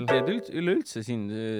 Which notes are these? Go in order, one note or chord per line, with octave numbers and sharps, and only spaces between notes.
G4 A#4 B4 C#5 E5 A5